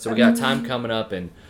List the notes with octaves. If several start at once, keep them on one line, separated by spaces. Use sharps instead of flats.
A#3